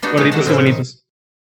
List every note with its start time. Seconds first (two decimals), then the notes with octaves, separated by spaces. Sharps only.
0.02 B3 D4 D#4 F#4 G4
0.17 G#3 D#4 C#5
0.32 D3 D#3 F#4 F#5 A5
0.46 A2 F3 C4 E4
0.66 D#3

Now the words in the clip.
Gorditos y bonitos.